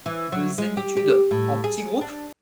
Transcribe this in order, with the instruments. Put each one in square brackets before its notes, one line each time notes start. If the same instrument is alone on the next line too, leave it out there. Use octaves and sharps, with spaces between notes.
[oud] E3
F#3
G#3
G4
G4
A2
G#4
D4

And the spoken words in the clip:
de zénitude en petits groupes